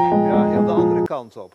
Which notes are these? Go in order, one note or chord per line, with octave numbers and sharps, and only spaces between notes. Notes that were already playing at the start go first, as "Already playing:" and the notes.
Already playing: F3 G5 A#5
G#3
G#3
G#3
F3